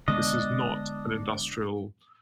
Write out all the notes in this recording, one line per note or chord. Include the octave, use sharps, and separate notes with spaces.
D3 G#3 B3 D4 D#5